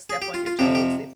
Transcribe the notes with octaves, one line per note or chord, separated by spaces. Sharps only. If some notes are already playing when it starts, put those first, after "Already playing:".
G#4
G4
F4
F4
F2 C3 F3 G4
G4